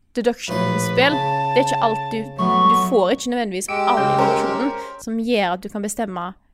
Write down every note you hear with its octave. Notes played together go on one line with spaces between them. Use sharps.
A#1 A2 B4 C5
C#3 A5
A2 F#3 B3 C#6
G#3 G4 E6 D7
C#3 G6
C#4 A#4 C5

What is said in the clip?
deduction-spill. Det er ikke alt du Du får ikke nødvendigvis all informasjonen som gjør at du kan bestemme